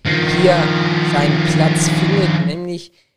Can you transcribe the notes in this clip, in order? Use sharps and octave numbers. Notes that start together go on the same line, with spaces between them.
D#3 F3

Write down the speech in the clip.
hier seinen Platz findet, nämlich